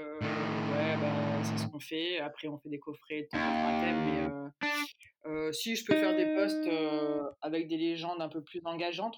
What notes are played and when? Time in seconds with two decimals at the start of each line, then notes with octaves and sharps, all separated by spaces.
0.22 A2 D#3
3.34 D#2
4.63 D4
5.91 D#4